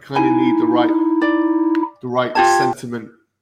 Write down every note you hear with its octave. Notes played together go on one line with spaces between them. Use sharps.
D#4 E4 G#5
D5
F4 G4 A5 G#6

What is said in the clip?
kind of need the right the right sentiment